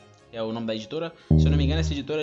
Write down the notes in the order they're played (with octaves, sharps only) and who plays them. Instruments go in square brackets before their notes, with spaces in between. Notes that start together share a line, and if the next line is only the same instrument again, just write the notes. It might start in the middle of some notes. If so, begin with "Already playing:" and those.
[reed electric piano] D#2